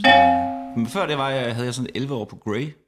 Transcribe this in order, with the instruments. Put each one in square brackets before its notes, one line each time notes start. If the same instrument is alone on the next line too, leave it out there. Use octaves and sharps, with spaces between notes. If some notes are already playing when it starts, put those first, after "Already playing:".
[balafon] C4 C#5 F5 G5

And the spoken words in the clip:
Så, øh, men før det var jeg, havde jeg sådan 11 år på Grey.